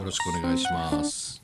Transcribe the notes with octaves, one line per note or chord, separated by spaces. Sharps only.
A#5
C4
F#5
D4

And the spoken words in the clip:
よろしくお願いします。